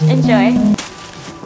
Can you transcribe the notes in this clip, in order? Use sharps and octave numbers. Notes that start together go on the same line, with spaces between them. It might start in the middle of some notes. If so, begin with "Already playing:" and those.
Already playing: D#3
B3
G#3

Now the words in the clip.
Enjoy.